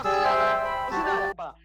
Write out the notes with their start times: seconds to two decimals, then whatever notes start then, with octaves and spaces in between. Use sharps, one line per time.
0.05 G3 G#4 E6
0.24 C5 E5 G5
0.65 B5
0.91 F#4 A5
1.04 G4 D5